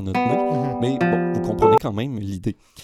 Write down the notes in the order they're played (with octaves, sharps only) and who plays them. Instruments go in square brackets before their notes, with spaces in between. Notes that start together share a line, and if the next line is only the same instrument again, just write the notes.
[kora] B3
[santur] G3
[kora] F3
[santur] A4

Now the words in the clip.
notre nez. Mhm. Mais bon, vous comprenez quand même l'idée.